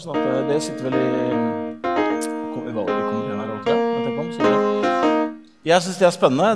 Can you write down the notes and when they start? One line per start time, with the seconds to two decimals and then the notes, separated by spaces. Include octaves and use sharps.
0.14 A#3 D#4
0.92 A#3 D#4
1.31 A#3 D#4
1.84 C4 F4
1.96 D#4 G#4
2.10 A#3 D#4
2.87 G#3 C4
3.66 A#3
4.40 D#4
4.44 G#3 C4
4.83 C4 F4
5.03 A#3 D#4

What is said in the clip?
sånn at uh, Det sitter vel i, i komiteen her òg, tror jeg. når jeg tenker om, Storbrann. Jeg syns det er spennende.